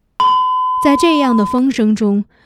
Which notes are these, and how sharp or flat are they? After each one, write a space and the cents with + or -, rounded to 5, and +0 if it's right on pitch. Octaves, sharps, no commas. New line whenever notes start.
B5 +45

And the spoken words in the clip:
在这样的风声中，